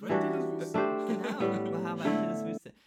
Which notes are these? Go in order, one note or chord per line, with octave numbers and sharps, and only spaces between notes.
E3 G3 D4 F#4
A3 D4 G4 C5
A2 G3 B3
D3 A3 E4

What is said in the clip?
Wollt ihr das wissen? Genau, woher wollen Sie das wissen?